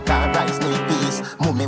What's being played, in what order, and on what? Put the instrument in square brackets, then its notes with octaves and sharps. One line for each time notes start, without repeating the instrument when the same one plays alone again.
[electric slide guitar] F#2 [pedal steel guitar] C#3 E4 F#5
[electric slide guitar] G3 C4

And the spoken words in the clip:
car rice need peace. Mummy